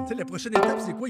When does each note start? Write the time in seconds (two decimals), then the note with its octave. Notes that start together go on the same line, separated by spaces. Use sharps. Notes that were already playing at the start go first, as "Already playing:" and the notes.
Already playing: C4
0.55 G3
0.63 A3